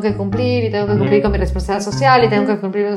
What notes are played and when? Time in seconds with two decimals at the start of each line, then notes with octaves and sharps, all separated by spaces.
0.10 G#2
0.32 G#2
0.88 A2
1.07 C#4
1.27 C2
1.74 G#3
1.92 C3
2.21 C3
2.36 C4